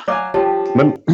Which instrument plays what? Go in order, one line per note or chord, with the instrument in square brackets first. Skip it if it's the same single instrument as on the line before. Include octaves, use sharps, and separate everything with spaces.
[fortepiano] F#3 F5 G#5 [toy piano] C#5 D5 D6
[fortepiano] F3 [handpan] G4 [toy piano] C#5 [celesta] G5 A5